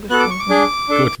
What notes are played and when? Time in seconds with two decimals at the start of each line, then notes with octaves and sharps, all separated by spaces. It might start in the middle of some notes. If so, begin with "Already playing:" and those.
0.10 B3 F#4 A4 F#6
0.20 D6
0.31 C#6
0.39 D6
0.50 D4 G#4
0.89 D4 A4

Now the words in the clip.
gestunken hat. Gut,